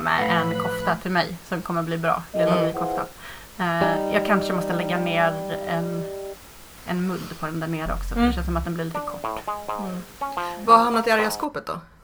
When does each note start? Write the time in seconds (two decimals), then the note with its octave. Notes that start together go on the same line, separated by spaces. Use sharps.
0.18 A2 F3 B4 F5 F#5 B5 F#6
2.34 E4 G4 A4 A#4 D#5
2.73 E4 F4 G#4 B4 C5 F#5
3.82 G3 D#4
7.85 F1
8.22 C2
8.95 D4
9.24 A2
9.48 G#3
9.69 G#2
10.21 C#4
10.37 F3
10.69 F3
10.94 A#3
11.19 G#2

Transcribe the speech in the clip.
med en kofta till mig som kommer bli bra, lilla Mm. My-koftan. Eh, jag kanske måste lägga ner en, en mudd på den där nere också, för Mm. det känns som att den blir lite kort. Mm. Vad har hamnat i arga skåpet då?